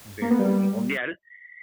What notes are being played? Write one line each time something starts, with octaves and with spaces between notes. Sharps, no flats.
A#3
B3
G3